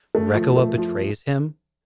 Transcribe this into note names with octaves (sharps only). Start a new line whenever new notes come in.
A3
F3
A3
F3